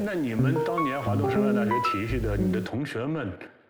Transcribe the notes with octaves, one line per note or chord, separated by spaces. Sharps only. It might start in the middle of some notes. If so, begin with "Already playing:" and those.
C3
A#4
C#6
G#2
G4
G#3
B5
E6
G#1
F#3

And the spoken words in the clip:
那你们当年华东师范大学体育系的你的同学们，